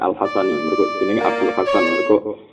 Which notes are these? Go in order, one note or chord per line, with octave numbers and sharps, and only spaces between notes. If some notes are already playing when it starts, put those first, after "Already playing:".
D5
A#3
C#5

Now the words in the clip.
Al Hasani. Mergo jenenge Abdul Hasan. Mergo